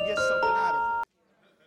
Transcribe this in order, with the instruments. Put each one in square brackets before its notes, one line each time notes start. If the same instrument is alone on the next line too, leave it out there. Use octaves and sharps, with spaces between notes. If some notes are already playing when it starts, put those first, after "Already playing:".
Already playing: [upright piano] D5 D#5 [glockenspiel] F7
[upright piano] C5 [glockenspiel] F6
[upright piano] A4 [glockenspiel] A#5
[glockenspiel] A#5